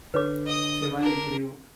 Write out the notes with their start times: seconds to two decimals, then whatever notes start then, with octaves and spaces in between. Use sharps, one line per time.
0.14 D3 B4 C#5 D6
0.46 D#5 D#6
0.98 D4 A#4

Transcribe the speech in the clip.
se vale, creo.